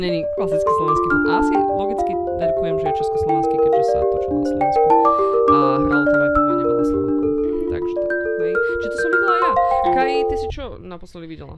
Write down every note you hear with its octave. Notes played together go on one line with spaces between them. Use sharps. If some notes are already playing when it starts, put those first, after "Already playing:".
D5
D5
G4
D5
A4 C6
F4
D6
F4
D4 F6
A4
A5
D4
G4 G5
D5
G4
F4 F5
F4
C5
G4 E5
G4
G4
A4 G5
A4
A4
E4 G5
A#4
A#4
G4 F5
D5
G4
C5
D4
C5
D5 G5
A#4 G5
E4 A5
D5 D6
G4
A#4
D4 D6
C5
D4
D4 F6
D5
F6
D5
D4 E6
F4
A#4
D4
G4
D4
A4
A4
F4
F4
F4
D5
F4 G6
A4
A4
A#4 F6
F4
D5
A#4 G6
F4 F6
A#4 E6
C5 C6
C5 F5
C5 G5
F4 G5
A4
A4
A4